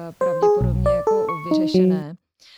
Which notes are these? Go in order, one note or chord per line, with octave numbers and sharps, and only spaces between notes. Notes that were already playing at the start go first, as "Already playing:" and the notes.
C5
G#4
B1
D5
A4
C#6
D#4
F#3